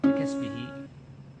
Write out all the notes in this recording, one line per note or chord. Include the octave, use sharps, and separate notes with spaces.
C#4